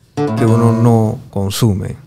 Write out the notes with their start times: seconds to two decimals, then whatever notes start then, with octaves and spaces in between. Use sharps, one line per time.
0.17 D3
0.27 A2
0.37 C#3
0.47 A2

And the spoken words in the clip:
que uno no consume.